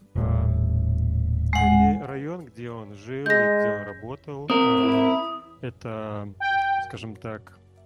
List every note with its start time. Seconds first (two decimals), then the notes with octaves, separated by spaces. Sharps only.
0.16 D#1 A2
1.53 G#3 F#5
3.26 G#3 G6 A#6
4.50 C4 A#4 D#6
4.83 E4
6.40 G5